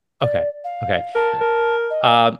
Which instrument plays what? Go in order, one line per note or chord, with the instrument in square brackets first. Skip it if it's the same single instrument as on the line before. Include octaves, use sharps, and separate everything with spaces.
[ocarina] D5
F5
[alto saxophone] A#4 [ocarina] A5
[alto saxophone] A#4
[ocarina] D#5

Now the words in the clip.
Okay. Okay. Yeah. Um.